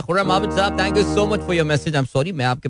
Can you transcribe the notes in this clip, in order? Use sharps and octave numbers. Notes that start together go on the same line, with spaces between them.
D#2 D#3